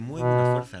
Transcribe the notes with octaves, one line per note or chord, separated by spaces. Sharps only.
B2